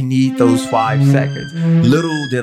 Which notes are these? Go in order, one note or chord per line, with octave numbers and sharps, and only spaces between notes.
C4
E5
C#3
G6
E3
G#6